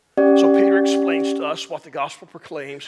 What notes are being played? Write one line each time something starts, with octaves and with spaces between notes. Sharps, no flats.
C#4 G4 D5 F#5